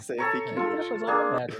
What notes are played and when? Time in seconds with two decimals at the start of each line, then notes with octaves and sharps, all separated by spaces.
0.18 A4 C#5 A#5
0.57 F4 A4
1.07 A#3 D4 G#4